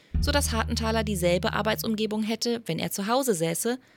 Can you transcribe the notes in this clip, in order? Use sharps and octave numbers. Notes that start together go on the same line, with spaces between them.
D#2 D#3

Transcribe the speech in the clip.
sodass Hartenthaler dieselbe Arbeitsumgebung hätte, wenn er zu Hause säße,